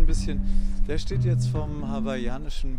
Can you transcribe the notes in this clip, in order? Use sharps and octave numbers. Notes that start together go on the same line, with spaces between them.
G2
B2 G#3
D3
A3